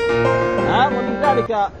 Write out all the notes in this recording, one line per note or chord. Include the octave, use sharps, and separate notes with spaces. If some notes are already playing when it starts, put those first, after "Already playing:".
Already playing: A#4 A#5
A#2
A#2 C5 C6
A#2
G3 C5 C6
G3
G3
G3
A#2 D5 D6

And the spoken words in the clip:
ها؟ ومن ذلك